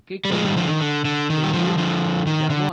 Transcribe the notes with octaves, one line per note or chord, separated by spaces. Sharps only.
G3
F3 G#3
D#3 G3
D3 F3
D#3
D3
D3
D#3
G3
D3 F3
D3 F3
D#3
D3